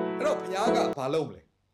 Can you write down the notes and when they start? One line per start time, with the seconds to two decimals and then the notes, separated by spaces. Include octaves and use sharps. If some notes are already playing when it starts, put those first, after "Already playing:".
Already playing: F#3 A3 E4 B4
0.66 F#3 A3 E4 B4